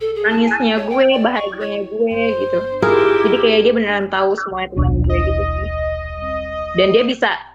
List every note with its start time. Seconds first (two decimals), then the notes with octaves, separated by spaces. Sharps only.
0.01 A4
0.16 G#4
0.29 A5
0.45 G#5
0.76 C#5
0.90 G5
1.13 D5
1.34 C#6
1.60 C#5
2.14 C5
2.82 E4 F4 G4 G#4 A#4
4.76 D#1 B1 D4
5.09 D#5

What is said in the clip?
nangisnya gue, bahagianya gue gitu. Jadi kayak dia beneran tahu semuanya tentang gue gitu sih. Dan dia bisa